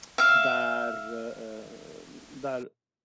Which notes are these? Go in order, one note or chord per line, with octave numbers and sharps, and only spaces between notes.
E5 F5